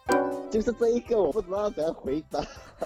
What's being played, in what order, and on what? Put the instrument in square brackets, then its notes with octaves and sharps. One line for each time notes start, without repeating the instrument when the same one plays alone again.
[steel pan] C#4 D4 F#4 B4 G5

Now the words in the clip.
就是这一个，我不知道怎样回答。